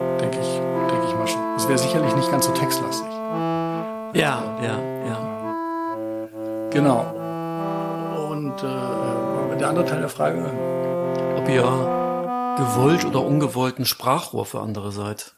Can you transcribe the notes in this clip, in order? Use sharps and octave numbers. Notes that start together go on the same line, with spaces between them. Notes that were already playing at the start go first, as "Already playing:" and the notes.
Already playing: C3 F3
F3
E4
A3
F3
E4
C3
A3
E3
A3
A3
C3
A3
E4
A2
A2
E3
E3
G3
G3
G3
A2
C3
C3
C3
F3
C3
F3
B3
B3
G2
F3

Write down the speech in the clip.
denke ich, denke ich mal schon. Es wäre sicherlich nicht ganz so textlastig. ja, also, ja, ja. Ähm, genau. Und äh, äh, der andere Teil der Frage. Ob ihr gewollt oder ungewollt ein Sprachrohr für andere seid.